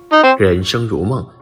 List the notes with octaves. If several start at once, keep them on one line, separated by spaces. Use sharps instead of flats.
D#4
C4